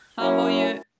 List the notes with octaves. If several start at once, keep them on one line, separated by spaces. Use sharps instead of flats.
F#2 C#4 E4 F#4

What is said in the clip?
han var ju